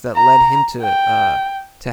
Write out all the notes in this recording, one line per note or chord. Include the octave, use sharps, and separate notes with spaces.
A#5
G5